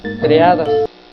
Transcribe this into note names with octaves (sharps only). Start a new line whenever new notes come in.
G#2 A#3 A6
B1 D4
A4 F5